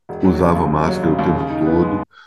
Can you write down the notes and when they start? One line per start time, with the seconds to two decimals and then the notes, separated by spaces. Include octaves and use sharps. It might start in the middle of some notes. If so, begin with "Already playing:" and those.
0.09 E1
0.24 F#3
0.40 C#3
0.55 D#2
0.71 E1
0.87 F#3
1.03 C#3
1.19 D#2
1.35 C#3
1.50 D#4
1.66 B3
1.82 G#3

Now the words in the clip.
usava máscara o tempo todo